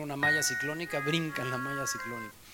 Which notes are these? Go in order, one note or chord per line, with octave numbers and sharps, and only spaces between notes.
F#5 A#6
G#4
C#4
C5